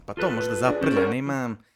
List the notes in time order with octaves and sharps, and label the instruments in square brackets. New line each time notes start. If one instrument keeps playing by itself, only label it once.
[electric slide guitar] F4 A4 B4
[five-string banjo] D4 G#4
[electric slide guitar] C#4 C5 D5
[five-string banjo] A#4 F#5